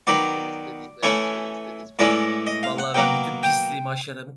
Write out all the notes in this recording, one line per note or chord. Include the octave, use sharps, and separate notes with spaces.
D#3 F#3 B3 D5
E3 A3 C#4 E4 C#5
A2 E3 G#3 C#4 E4 D5
D#5
F5
F#5
B2 F#3 A#3 G5
G5